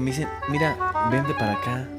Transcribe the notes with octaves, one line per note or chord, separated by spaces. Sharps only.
A4
C#5
B5
F#4
D#4
E4
C#5
G#5
C#5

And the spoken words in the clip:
me dicen, mira, vente para acá.